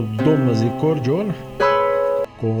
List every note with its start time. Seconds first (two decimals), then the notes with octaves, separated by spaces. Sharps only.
0.18 C3 C4
1.60 G#4 B4 C#5 B5 C6 E6